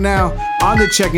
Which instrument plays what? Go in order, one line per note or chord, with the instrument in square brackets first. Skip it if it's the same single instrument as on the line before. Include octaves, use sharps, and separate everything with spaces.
[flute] D5
G#5
[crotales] F#6 B6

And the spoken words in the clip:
now. On the check